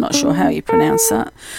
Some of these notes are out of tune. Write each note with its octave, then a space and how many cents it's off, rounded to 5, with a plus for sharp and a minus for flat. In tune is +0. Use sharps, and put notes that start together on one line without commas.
D4 -45
A4 +45